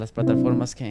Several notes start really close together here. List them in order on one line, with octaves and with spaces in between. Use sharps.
C3 E4 C4 F#3 D4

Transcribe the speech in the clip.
las plataformas que